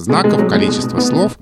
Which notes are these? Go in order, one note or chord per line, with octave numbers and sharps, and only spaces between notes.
B2 G#3
B2 G#3
G#3
B2 F#3
B2 G#3
B2
B2
B2 B3
B2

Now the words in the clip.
знаков, количество слов,